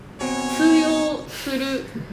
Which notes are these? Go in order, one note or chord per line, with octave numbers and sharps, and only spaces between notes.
B2 C4 C#5 G#5